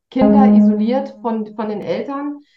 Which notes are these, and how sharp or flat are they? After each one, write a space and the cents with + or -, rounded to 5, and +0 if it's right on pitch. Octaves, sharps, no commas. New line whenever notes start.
G#3 +15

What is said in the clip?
Kinder isoliert von, von den Eltern.